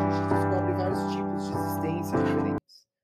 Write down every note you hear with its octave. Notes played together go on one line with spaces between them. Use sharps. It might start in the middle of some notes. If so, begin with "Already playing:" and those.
Already playing: G2 E3 G3 D4
G2 E3 G3 D4
G2 E3 G3 D4
G2 E3 G3 D4
G2 D3 F3 C4 E4